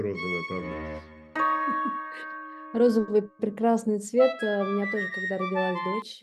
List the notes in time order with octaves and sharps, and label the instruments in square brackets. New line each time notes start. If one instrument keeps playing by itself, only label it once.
[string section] C#6
D#2
[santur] D#4 C#5
[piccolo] E5
G#6
D6
B6
A#6
A#6
D6
A5
C6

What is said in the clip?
розовое, правда. Розовый прекрасный цвет. Э, у меня тоже, когда родилась дочь,